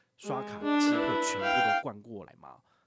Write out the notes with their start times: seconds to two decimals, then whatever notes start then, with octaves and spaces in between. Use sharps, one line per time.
0.25 G#3
0.63 D4
0.94 E4 B4
1.41 F5 G5